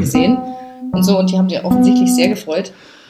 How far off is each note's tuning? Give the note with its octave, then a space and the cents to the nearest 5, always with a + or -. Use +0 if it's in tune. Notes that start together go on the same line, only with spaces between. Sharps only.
C4 -45
F#3 -15
B3 +15